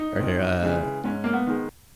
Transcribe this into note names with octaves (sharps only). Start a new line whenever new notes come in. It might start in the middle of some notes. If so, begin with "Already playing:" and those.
Already playing: D#4
F2
C#3 E3 G#3
G#2 C#4
A#3
B3
D#3 G#3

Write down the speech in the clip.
Are you, uh,